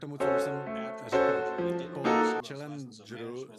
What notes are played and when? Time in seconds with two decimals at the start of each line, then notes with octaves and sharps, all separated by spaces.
0.20 C#4 F#4 A4 C5
0.66 A3
1.12 C#4 F#4 A4 C5
1.58 F3
2.04 A#3 D#4 F#4 A4